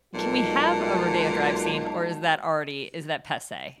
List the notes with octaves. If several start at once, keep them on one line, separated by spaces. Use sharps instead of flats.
B1 A#2 G#3 D#4 F#4 A5